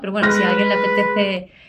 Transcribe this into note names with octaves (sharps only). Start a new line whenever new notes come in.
G#3 B4 F6 A#6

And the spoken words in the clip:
Pero bueno, si a alguien le apetece